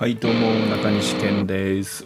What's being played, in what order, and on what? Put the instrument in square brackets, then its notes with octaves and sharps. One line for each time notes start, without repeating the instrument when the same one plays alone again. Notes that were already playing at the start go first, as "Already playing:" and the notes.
[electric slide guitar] F#3 B3 D#4 G#4 A#4 C5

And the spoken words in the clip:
はいどうも中西健です。